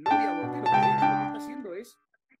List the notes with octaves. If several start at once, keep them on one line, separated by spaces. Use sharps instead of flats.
A5
D4 G5
B2
A5
C#2 G5
A5
A5
D4 G5